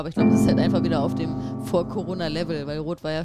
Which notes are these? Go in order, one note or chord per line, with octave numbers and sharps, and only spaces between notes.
A1 G#2 C3 A3 F4 D7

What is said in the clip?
Aber ich glaube, es ist halt einfach wieder auf dem Vor-Corona-Level, weil Rot war ja